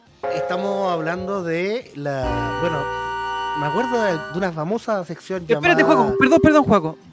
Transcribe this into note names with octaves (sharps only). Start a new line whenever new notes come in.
G#4 C5 C#5 F5 G#5
A#1 G4 B4 A#5 F#6
G#3
G4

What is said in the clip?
Estamos hablando de la. Bueno, me acuerdo de, de una famosa sección Espérate, llamada Juaco. Perdón, perdón, Juaco.